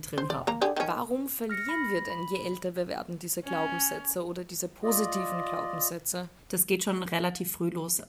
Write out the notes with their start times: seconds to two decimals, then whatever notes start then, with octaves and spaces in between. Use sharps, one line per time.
0.18 C5
0.30 D5
0.47 A#3 A#5
0.61 D3 G4 G#4
0.76 D#3 C#4
1.50 F6 A#6 C#7
1.69 B5 A#6
2.10 B5
3.44 C#4
4.84 F4 D5 D#5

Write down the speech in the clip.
drin haben. Warum verlieren wir denn, je älter wir werden, diese Glaubenssätze oder diese positiven Glaubenssätze? Das geht schon relativ früh los.